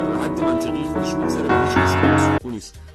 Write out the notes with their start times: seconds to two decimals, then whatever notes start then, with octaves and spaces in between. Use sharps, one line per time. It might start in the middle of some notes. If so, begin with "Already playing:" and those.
Already playing: E2 D#3 F#3 D#4 E4
0.14 E2
0.41 E2 E4
0.68 D#3
0.95 F#3
1.22 E2
1.49 F#1 F#4
1.76 F#2
2.03 C#3 D#4